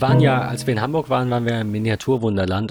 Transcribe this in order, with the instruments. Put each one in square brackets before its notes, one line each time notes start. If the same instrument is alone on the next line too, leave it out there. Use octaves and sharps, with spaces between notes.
[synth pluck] C3 A3 D#4 B4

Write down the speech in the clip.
waren ja, als wir in Hamburg waren, waren wir im Miniaturwunderland